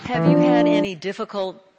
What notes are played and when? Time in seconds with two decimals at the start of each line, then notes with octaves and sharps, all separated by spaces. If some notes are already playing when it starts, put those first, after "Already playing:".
0.14 E3
0.25 F3 D4